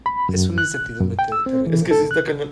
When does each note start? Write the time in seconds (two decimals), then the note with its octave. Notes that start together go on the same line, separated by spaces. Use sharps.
0.06 B5
0.29 F#2
0.58 F#6
1.00 F#2
1.19 G5
1.32 E6
1.46 C4
1.67 E3
1.91 A4
2.11 F#6